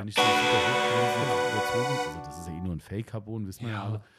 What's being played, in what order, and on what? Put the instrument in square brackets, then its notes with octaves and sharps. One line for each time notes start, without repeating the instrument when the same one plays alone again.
[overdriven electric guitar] D4 F#4 [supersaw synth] B4 F#5